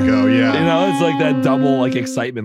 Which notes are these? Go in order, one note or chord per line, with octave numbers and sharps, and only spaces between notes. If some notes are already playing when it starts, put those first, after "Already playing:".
Already playing: C4
C#4
C4